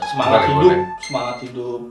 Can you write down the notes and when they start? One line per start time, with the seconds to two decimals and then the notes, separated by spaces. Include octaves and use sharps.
0.02 G#5
0.22 A5
1.03 C7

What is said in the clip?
semangat Boleh, hidup, boleh. semangat hidup.